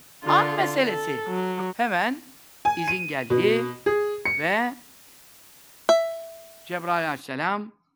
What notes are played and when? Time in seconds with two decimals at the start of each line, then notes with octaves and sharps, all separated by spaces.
0.24 D3 F4
0.87 A4
1.28 F#3
2.65 G#5
2.88 D#7
3.30 B2
3.86 G#4
4.25 C#7
5.89 E5